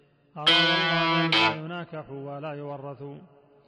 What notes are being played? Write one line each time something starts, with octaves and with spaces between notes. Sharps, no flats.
E3
A2